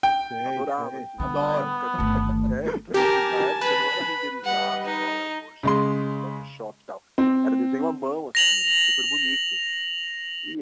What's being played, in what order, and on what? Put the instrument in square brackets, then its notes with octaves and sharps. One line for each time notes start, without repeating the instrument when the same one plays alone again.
[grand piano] G5
[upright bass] D3 G3 [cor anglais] B3
[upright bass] G1 D#3 [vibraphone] A3
[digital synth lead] G4 [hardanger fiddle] A#4 [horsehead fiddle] G#5 A5
[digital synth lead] B4 [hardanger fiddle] B5
[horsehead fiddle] G3 D#5 [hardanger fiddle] F#5
[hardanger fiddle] D#4
[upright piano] C#3 G#3 C6
C4
[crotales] A#6 F7 F#7